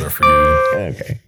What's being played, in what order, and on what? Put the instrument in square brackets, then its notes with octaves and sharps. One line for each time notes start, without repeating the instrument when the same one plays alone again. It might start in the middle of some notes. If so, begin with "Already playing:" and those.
[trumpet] C5 [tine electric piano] D6